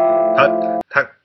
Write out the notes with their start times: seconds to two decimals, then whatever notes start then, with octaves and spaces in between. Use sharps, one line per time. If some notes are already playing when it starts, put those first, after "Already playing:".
Already playing: F3 E4 G4
0.09 A2
0.25 A2
0.41 F3
0.57 F3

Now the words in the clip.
เขาทัก